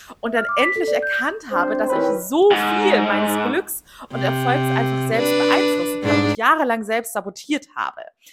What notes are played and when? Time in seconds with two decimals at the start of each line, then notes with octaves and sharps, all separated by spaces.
0.23 E5
0.37 F6
0.49 D6
0.62 B6
0.76 A4
0.88 D5
1.02 G6
1.50 G#1 C4 D4 C5
1.90 C3 D#3 E3 C4 C#4 B4
2.51 G#2
4.12 C3
5.15 D4 B4
6.03 G#2 D4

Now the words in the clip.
und dann endlich erkannt habe, dass ich so viel meines Glücks Glücks und Erfolgs einfach selbst beeinflussen kann und mich jahrelang selbst sabotiert habe.